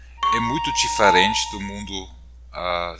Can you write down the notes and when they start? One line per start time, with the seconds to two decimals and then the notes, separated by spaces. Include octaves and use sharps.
0.23 A#5 C#6
1.04 A5